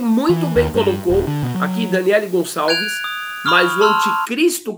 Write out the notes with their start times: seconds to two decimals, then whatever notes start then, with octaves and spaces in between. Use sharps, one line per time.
0.29 E3
0.56 D#2
0.74 G2
1.10 D#1
1.27 D3
1.43 B2
1.55 F#3
2.68 F#6 G#6 D7 F7
3.04 D#6
3.46 B5 C#6 D#6 F6
3.81 A5 B5 C6 E6 F6 F7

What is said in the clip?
muito bem colocou, aqui Daniele Gonçalves, mas o anticristo